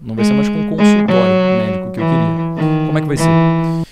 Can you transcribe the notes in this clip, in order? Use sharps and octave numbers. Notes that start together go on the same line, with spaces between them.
G#3
G#3
F#3
E3
D#3
E3